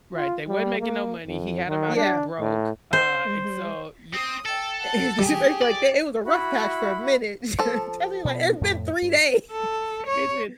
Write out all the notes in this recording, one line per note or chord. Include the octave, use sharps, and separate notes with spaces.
F4
G3
A#3
F2
D#3
D4
A2
C5
C4 D#6
A4 G5 E6
F#5 A5
G3 G4 G#4
D5
E4 F#4 E5 B5
F3 A4
B2 B3
F2 A2
G2
A4
C#5